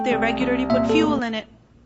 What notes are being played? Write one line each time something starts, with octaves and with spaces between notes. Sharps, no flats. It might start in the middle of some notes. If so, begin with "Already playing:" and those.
Already playing: A3 G5
C2
C2
A#2 E5
A4
A3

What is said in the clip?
They regularly put fuel in it.